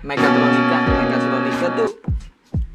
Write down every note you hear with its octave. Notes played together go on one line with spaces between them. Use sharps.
B2 A#3 C#4
B2 A#3 C#4